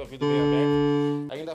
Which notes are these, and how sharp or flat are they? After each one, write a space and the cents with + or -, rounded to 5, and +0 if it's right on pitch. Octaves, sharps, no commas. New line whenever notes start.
D3 -20